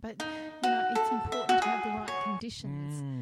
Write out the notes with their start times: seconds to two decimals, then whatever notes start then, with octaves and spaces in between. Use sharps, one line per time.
0.20 D#4
0.63 F#4
0.95 A4
1.32 E5
1.49 F#4
1.62 G#4
2.08 C#5